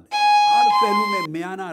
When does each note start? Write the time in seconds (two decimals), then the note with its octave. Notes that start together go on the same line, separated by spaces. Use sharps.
0.12 G#5
0.72 C6